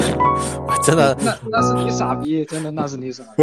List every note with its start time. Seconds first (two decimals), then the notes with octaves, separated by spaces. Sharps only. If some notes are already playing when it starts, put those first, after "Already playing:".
Already playing: D#2 C#3 F#3 B3 D#4
0.20 B5
0.25 C#6
0.69 C#6
1.56 B1 B2 B3 D#6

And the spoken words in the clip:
我真的那那是你傻逼，真的那是你傻逼。